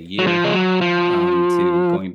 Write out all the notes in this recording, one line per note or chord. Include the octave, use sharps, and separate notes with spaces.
F#3
F3
G#3
F#3
F3